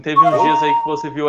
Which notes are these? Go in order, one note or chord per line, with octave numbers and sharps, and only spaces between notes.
C#6
F5
D#5
A#5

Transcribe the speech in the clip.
teve uns Oh. dias aí que você viu